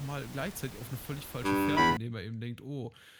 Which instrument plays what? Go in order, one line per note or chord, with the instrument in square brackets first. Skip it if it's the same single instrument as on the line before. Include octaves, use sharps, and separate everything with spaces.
[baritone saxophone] G2
[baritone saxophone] E2 [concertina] B5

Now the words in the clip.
mal gleichzeitig auf eine völlig falsche Fährte, indem er eben denkt, oh,